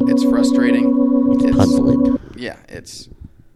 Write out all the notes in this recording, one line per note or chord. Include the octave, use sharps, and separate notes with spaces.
B3 C#4